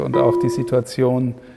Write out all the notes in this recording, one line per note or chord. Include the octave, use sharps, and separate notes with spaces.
F4